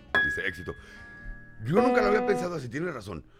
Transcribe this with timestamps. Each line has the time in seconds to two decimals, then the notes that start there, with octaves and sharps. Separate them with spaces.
0.15 G#6
1.77 B3